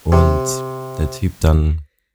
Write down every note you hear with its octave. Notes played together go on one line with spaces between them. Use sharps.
C3